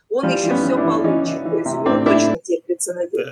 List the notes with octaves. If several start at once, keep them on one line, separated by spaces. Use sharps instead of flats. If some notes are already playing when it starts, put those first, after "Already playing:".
E3 F3 G3
E3
B3 C#4
E3
D4 E4
E3
E3 C#4 D#4
E3
E3
C3
A2 C4 D4
A2 D4 E4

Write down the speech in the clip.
он еще все получит. То есть у него точно теплится надежда.